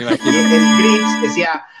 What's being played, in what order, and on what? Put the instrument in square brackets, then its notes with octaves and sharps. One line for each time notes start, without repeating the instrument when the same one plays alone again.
[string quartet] A3 D4 B5 G#6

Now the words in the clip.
y el Grinch decía,